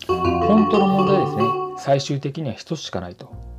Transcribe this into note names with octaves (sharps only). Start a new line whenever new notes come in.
F2 F#4
F2 F4
D3 F#4
D3 F#4
D3 G4
D3
F#4
D3 G4
D3
F#4